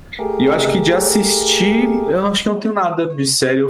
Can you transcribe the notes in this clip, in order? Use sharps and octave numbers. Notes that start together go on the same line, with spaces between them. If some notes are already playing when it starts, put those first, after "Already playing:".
A3 G4 G#4 A#4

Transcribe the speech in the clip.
E eu acho que de assistir, eu acho que não tenho nada de série ou